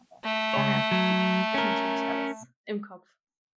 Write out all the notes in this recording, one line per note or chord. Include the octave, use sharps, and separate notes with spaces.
A3
C#2 C#5
F#3
C#4 A#4